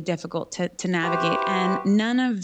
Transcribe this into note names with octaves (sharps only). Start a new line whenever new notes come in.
E4 F#4 G4 B4 C5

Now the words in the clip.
difficult to, to navigate. And none of